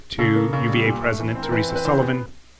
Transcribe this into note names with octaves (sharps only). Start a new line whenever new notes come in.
C#3 A4
A#3
C#3
G3
A#2
A3
E3
C4
A#4
E3 B4
C4
B4
E3 C5
B3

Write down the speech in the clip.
to UVA President Teresa Sullivan